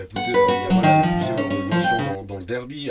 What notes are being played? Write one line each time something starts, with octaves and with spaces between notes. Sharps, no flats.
F#5
B4
F#4
F#3
D#3
F3
C3
C#4
C#4
F3
G5
C#3